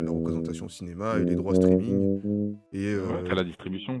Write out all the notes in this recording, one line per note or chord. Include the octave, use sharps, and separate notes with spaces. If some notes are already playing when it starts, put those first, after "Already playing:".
Already playing: E2
F2
F#2
G2
G#2